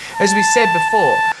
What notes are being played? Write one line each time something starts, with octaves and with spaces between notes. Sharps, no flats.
A5
A5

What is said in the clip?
As we said before,